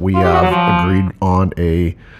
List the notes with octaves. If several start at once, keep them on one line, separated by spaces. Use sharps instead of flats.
F4
G4
F#4
F#3
F3